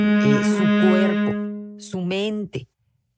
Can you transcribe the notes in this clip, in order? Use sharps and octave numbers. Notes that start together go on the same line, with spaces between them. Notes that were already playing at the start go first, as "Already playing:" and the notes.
Already playing: G#3
G#3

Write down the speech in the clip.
eh, su cuerpo, su mente.